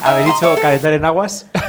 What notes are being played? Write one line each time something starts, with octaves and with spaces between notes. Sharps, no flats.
D#4 E5 G#5 A#5
D#5 F#5 A#5 C6
C#5 E5
A4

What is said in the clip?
¿Habéis dicho calentar en aguas?